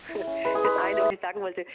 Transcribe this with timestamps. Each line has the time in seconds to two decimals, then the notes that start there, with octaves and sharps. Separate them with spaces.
0.09 E4
0.27 C#4
0.45 G#3 B4
0.55 G#4
0.64 G#3 B4
0.82 E4